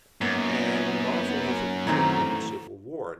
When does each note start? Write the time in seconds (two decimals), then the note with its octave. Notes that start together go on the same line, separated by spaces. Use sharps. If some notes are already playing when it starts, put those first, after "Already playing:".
0.21 F#2 A#3 B3 D#4
1.87 A#2 D#3 E3 A3 C4